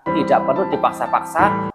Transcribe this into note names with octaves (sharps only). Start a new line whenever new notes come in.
E3 G3 C4 B5
B5
B5
A5
G5
A5
A2 E3 G3 B5